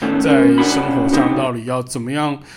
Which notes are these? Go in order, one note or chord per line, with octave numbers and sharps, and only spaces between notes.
A2 D#3 A3 B3 C#4
C#4 A#4
F#2 C#3 C#4 D4 F#4 B5
B3 C4 D#4 G4
B1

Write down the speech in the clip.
在生活上到底要怎么样，